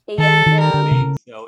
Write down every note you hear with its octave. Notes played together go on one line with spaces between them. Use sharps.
D#3 A4
D#3
A#4
D3
C3
C#3